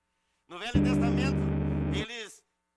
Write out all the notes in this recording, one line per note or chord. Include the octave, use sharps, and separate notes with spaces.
D#2 D3 G3 D4